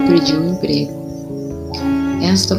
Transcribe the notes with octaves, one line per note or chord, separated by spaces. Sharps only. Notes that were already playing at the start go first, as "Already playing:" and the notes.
Already playing: C#4
C#4